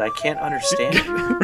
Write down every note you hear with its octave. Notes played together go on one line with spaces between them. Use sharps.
D6
E5
G5
C#5
D#4
F4